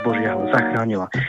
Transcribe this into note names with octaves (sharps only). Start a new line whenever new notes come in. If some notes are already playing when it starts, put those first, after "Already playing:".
Already playing: D5
A#3
F#3
D#4
A#3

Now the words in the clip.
Božia ho zachránila.